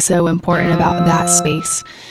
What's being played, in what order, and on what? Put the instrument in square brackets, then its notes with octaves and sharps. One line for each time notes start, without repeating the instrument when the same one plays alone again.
[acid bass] F3 [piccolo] E6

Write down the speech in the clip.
so important about that space